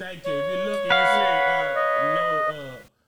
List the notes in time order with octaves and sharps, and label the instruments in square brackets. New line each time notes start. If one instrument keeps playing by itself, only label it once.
[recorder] C#5
[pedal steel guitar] B4 F5 [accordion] F#5 B5
[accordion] D#5